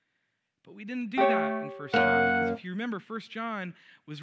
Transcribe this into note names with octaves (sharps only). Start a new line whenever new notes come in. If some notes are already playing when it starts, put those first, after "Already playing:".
A3 G4 C#5
F#2 A#3 F#5